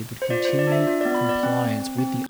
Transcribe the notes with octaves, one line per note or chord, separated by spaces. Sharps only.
C5
F4 D5
C5
F4
D5
D4 E5
F4
D5
B3
B5
B3 D5
C4
C4
C4
C4